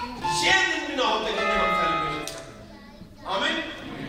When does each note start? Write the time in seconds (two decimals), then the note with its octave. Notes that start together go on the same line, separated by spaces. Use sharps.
0.21 F4 A5
1.34 G#4 D5 E5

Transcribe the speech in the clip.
یہ دن بھی نہ ہوتے جن میں ہم سیلیبریشن کرتے آمین۔